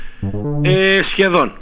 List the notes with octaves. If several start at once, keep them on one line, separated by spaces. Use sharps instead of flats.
G2
G#2
D3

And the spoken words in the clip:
Ε, σχεδόν.